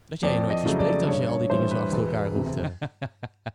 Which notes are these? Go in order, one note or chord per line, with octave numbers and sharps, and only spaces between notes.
F2 D5
D#5
C#3 F#3 A3
D5
G2 C#5
C#5
E3 G3 C5
B4
E1 B4
D2 C3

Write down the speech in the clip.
Dat jij je nooit verspreekt als je al die dingen zo achter elkaar roept.